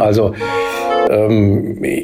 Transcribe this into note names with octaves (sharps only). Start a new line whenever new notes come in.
C#4 A#4
F3 B3 F4
A4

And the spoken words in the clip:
Also ähm,